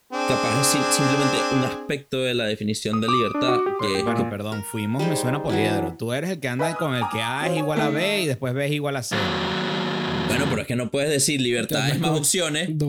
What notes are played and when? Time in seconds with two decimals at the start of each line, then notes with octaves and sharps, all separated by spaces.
0.13 C4 D4 G#4
2.93 D#6
3.08 D6
3.34 D4
3.48 F#4
3.66 G4
3.79 C6
3.95 G4
4.07 A#2
4.52 A#4
4.99 G3 D#4 G#4 C5
5.49 E3 F#3 D4 E4
6.59 B4 D#5 E5 G#5
6.76 D#6 F6
7.01 G5 G#5 A#5 D6 D#6
7.40 F#3 C#4 F4 C5
7.57 C#5 G#5
7.75 D#3 A3 D#4 A4
9.12 D#2 F#3